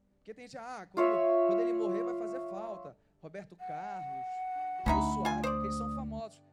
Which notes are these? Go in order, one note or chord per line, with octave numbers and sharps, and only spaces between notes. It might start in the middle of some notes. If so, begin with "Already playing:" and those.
F4 C#5 E5
F#5
D2 C#4 D#4 E5 B5
F4 G#5
C5 D5 D#6